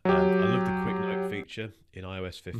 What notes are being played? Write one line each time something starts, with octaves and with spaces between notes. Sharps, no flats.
F#3 G4